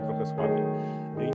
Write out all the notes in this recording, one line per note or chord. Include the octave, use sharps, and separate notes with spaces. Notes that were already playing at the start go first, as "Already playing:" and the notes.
Already playing: D#3 A3 C#4
D#3 F#3 A3 D#4 G#4
D#3 G#3 D#4